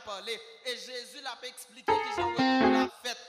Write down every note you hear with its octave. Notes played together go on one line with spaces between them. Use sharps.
G#4 A4 A#5
F4 A#5
C4
A3 F#4 G#4